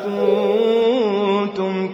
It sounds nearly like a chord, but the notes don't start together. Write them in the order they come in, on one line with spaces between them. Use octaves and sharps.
B4 G#4 A4 C#5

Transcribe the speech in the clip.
كنتم